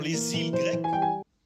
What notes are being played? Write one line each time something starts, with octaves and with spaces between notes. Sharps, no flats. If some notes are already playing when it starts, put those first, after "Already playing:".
Already playing: E3
A#3
E3
E3 C5
E3
G#5
G3 G5
G#5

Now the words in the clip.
les îles grecques,